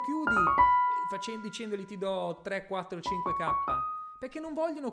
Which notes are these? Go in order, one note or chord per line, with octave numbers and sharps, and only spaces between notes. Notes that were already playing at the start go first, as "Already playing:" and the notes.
Already playing: B5
F6
D#6
C#6
B5
B5
C#6
C#6
D#6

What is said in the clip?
chiudi eh, facendo, dicendogli ti do 3, 4, 5k, perché non vogliono